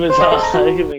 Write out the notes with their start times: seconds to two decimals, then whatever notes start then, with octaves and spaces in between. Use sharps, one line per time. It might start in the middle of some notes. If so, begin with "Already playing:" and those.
0.10 C5
0.21 D#5
0.32 A4
0.43 A#5
0.54 F#4